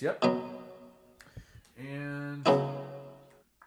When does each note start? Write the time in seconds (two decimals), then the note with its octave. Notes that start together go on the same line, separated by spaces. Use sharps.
0.22 B2 F#3 B3
2.46 C#3 F#3 B3 E4